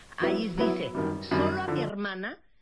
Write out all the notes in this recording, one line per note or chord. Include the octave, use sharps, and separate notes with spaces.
F#3 B3 E4
F#3 B3 E4
F#2 D#3 G3
F#2 D#3 G3
D3 F3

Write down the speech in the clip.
Ahí dice, solo a mi hermana